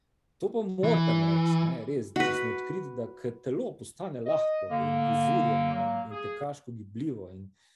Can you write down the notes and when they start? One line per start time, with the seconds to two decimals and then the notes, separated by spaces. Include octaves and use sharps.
0.84 E3
2.16 F#4 B4
4.26 D#5
4.70 D3 A#3
5.73 F#3 A#3
6.11 G#4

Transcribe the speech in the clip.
To pa moram reči, ne, res, če smo odkriti, da telo postane lahko in izurjeno in, in tekaško gibljivo in,